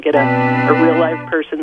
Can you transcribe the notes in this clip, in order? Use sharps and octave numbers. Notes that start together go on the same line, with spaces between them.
B2 C4 D4 B4 A5 B6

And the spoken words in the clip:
get a a real live person